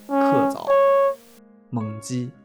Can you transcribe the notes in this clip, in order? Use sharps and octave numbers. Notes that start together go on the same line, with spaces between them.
C#4
C#5